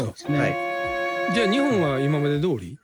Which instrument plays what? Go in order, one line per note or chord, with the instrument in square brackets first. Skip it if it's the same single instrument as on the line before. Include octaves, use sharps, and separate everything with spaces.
[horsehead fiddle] F4 C#5